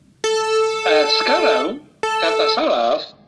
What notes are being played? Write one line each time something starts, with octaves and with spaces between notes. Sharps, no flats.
A4
A4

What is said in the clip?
Uh, sekarang kata salaf